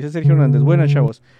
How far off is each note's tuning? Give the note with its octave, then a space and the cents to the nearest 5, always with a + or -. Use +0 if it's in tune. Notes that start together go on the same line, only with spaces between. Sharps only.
D3 -45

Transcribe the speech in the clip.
Dice Sergio Hernández, buenas chavos.